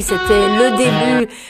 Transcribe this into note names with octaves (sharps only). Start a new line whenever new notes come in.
F#4
D#3